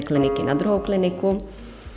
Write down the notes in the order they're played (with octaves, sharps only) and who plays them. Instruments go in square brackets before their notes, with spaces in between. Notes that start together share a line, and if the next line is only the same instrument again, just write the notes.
[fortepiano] C#3